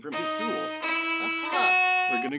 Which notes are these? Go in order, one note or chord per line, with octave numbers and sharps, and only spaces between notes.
D#4
E4
F#4